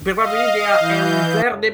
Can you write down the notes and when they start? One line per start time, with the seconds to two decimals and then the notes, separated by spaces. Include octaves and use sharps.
0.16 D#5 F5
0.80 E3 G6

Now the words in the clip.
per darvi un'idea, è un verde